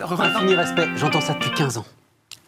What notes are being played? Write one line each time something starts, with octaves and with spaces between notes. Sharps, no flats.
C4 F5
D#5
F3
F4 F5
C4
F5
F3 G4 G5
C4 D#5
D4 D5
F3
A#3 D5
C5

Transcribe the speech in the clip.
infini respect, j'entends ça depuis 15 ans.